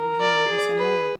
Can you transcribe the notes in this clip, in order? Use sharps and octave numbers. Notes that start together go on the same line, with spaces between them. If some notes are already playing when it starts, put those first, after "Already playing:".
Already playing: A#4
D5
G#4
B4